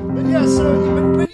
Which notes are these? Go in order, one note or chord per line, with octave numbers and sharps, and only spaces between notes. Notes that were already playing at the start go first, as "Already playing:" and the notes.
Already playing: F2 G3
C3
C4
G3
F2
G3
F2
C3